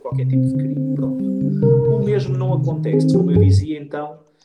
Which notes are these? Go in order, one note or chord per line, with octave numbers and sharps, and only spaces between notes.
C3
C4
D3
C4
C4
G3
D3
C3 A#4
C3
C3
C3
D#3
D#3
C4 G#4
F3 G4
G2 G#4